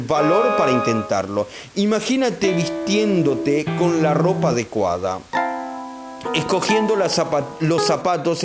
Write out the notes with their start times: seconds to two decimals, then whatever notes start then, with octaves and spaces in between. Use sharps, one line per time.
0.15 G#3 C#5 D#6
2.44 E4 D5
3.67 E3 G4
5.33 C4 E4 F5 G5 A5 A#5
6.25 B3 A#4 D#6
6.69 E4 E5 G#5 A5
7.78 G#4